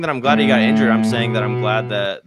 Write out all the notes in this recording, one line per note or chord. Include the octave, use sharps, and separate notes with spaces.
A2
B2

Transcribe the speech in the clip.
that I'm glad he got injured. I'm saying that I'm glad that